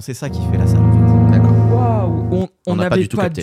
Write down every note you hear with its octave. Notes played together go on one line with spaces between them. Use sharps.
E2 A2 F#3 A#3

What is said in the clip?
C'est ça qui fait la salle, en fait. D'accord. Waouh, on On n'a pas du tout capté.